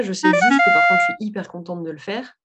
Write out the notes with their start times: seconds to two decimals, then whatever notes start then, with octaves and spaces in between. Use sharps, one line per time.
0.24 D#4
0.33 D5
0.42 F#5
0.50 C#4
0.59 F5